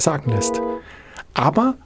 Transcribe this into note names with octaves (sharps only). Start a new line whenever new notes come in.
A#3 E4 G#4 B4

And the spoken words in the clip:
sagen lässt. Aber